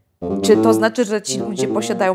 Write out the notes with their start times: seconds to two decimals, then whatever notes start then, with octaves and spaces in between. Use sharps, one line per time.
0.22 F2
0.29 G2
0.42 G2
0.53 A2
1.29 C3
1.39 A#2
1.58 C3
1.69 A2
1.77 A#2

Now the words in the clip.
czy to znaczy, że ci ludzie posiadają